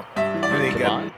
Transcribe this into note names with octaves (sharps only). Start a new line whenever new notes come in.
G2 E5
E3
D5
G2
G2
E3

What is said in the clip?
Uh, and he come got, on.